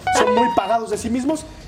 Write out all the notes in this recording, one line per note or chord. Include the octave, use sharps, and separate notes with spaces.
F#5
B4
B4
A#5